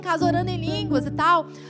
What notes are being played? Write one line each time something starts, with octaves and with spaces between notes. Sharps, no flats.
C2 A#2 G3 D4
D#4
D4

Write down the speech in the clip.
casa orando em línguas e tal.